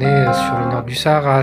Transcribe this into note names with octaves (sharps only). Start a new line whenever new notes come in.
F5
C4
C#4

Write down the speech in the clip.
est sur le nord du Sahara.